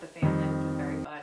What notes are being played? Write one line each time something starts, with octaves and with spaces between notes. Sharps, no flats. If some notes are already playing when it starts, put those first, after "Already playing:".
F2 D#3 G3